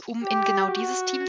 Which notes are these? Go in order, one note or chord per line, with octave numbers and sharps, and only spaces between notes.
G4
F#4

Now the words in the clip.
um in genau dieses Team